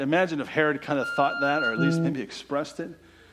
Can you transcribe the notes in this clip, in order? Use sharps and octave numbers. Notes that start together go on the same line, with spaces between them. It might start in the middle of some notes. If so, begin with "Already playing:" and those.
F6
E3